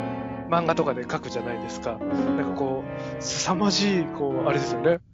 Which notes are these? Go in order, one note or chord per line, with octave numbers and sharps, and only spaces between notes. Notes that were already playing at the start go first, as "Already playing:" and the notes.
Already playing: A#2 F#3 A3 C4 C#4
F3 A#3 D#4 F#4
G3 B3 E4 G#4 C5
F#2 C#3 F#3 B3 D4
C#4
C4
C#4
C3 D#3 G3 C4
D3 F#3 A3 D#4
E4
C3 D#3 G#3 E4
F4
F4